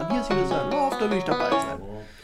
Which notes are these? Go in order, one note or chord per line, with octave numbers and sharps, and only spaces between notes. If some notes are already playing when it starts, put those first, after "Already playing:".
Already playing: E4
C#4
F#3 F#4 F#5
C#4
F#3
B3
F#3
B3
B4
E3 C#4 C#5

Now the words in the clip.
Hier ist jedes Jahr ein Lauf, da will ich dabei sein. Oh.